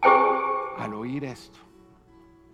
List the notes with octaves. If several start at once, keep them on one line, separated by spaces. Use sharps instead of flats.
G4 G#4 C5 G5 G#5